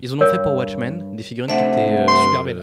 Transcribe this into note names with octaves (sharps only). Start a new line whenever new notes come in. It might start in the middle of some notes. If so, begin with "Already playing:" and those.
G2 A#4 C#5
C3 A3 D4 C5 E5 F#5
C6